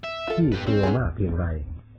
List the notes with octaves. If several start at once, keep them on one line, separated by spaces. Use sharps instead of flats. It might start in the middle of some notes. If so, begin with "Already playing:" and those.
E5
F4 A4
G4 B4
C4 C#4
B3 C#4 G#4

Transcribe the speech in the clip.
ที่กลัวมากเพียงไร